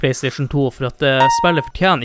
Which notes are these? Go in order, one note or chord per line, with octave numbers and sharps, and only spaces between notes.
A#5